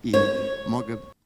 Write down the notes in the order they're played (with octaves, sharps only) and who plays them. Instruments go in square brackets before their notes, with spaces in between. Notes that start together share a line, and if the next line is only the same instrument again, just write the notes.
[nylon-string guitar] C#5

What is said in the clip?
i mogę